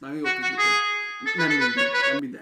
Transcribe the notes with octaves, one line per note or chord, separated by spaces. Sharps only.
F#4
F#4
G#4
A4
B4
A4
B4
C#5
B4
C#5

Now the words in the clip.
nagyon jól tudjuk, hogy nem mindig, nem minden